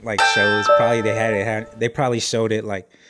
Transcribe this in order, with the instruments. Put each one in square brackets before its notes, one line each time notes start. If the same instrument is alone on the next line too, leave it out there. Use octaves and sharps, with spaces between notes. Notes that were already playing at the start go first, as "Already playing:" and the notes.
[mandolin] A4 G5
[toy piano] D5 E6